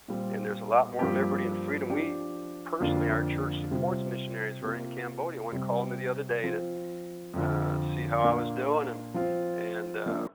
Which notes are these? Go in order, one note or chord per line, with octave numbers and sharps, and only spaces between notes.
A#2 G3 C4
G2 F3 A#3 G4
F3 D4 G4
F2 D3 A#3 D4 F4
C3 G3 C4 F4
C3 A#3 F4
C3 G3 C4
F3 C4 F4
F2 D3 F3
A#2 A#3 D4
F3 C4 F4
F3 A#3 D4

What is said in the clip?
and there's a lot more liberty and freedom. We personally, our church supports missionaries who are in Cambodia. One called me the other day to uh, see how I was doing, and and uh,